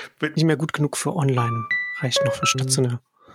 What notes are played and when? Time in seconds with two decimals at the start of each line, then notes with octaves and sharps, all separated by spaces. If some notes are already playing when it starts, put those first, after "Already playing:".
1.38 D6
1.71 B6
2.16 C#5
2.43 E6
2.55 C3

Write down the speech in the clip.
Nicht mehr gut genug für online, reicht noch für stationär.